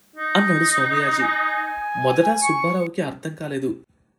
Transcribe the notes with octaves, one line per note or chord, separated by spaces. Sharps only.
D#4
G#5
C#6